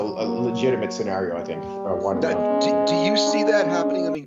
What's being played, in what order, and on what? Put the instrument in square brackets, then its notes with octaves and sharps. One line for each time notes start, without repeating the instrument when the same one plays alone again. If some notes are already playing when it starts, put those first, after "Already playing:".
Already playing: [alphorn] F#3
[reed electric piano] A#3
[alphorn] G3
[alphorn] G#3 [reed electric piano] B3
[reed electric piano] C#4
C#4
D4
C#4
D4
C#4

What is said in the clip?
a, legitimate scenario, I think. Uh, that, do, do, you see that happening? I mean,